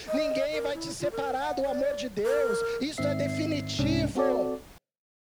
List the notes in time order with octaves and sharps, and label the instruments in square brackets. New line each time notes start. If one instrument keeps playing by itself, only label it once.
[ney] D#5
A#4
E4
F4
A#4
F#5
D5
A#4
[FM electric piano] G#2 D#3 C4 E5 C7
C2 G#2 C3 C#4 D4
C4 F#4 A4 D5